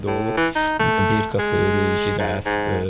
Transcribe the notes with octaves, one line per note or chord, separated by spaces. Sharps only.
A2
E3
D#4
A3
G#3
G#2
G#2